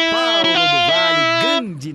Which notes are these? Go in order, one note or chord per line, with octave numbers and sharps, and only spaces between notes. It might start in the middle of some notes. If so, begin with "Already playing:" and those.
Already playing: E4
E4
F4
E4